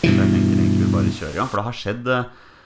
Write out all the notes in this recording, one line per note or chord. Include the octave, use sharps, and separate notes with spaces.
G2 B2 E3